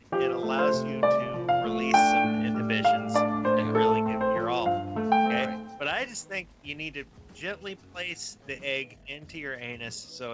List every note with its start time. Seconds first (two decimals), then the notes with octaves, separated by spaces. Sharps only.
0.12 F3 G4
0.43 A3
0.58 C5
0.73 C3
1.03 C2 D5
1.34 F3
1.49 F5
1.64 A3
1.94 D4 G5
2.24 A2
2.55 G3
2.84 A2 F5
3.14 D4 D5
3.45 A2 C5
3.75 A3 A4
4.06 C4
4.21 C5
4.36 F3
4.66 G2 F5
4.96 A3
5.12 G5
5.26 C4